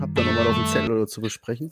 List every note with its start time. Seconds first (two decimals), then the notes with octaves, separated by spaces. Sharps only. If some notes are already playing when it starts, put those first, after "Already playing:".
Already playing: F#2 D#3 G3
0.17 F#2 A3
0.48 D#3 G3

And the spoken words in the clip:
Habt ihr noch was auf dem Zettel oder zu besprechen?